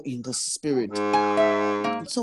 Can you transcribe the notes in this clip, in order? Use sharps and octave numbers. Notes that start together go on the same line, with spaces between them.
G#2
G#5
E5
A#3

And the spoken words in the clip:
in the spirit. So